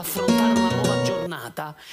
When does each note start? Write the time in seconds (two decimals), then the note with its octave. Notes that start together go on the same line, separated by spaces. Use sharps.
0.17 B4
0.28 A#3 A#4 C#5
0.56 A#4 C#5
0.70 B2
0.84 A#4 C#5